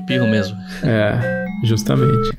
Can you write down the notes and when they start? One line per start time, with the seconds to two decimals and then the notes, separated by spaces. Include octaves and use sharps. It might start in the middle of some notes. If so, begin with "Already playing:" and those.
Already playing: F#3
0.10 C#5
1.21 F#3 C5
1.46 G#3
1.64 A3
1.72 G#3
1.96 A4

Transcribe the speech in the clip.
pirro mesmo. É. Justamente.